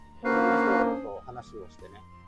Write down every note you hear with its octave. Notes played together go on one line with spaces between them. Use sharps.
A#3 C#4 D4 F#4 B4 C5 F5